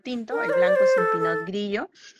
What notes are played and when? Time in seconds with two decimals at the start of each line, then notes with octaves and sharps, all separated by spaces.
0.31 A#4
0.49 D5
0.53 C5
0.67 D5
0.76 C5
0.98 A4
1.20 A4